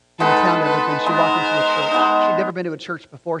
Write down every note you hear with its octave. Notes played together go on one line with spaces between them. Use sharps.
G#3 B3 D#4 A4 B4
A4 B4
G#3 B3 D#4 A#4 C5
G#3 B3 D#4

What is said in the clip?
in the town they lived in. She walked into a church. She'd never been to a church before.